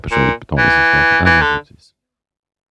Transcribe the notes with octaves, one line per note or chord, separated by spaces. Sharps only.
A#2
E3
E3
D3